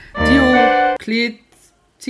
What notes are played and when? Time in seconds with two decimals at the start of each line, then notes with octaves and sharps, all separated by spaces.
0.17 D#2 D5
0.53 D4 B4 C5 F#5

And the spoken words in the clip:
Diokletian,